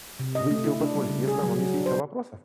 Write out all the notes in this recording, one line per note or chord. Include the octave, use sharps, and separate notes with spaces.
C3
D#5
A3
E4
D4
G3
C#3
G#4
F#3
F#3
D4
C5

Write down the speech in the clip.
Вы, если вы позволите, я задам вам несколько вопросов,